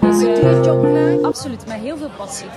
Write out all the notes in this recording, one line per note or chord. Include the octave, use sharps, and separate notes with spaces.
G#3 F4
A#4
C3 C5
C5
D4 A#4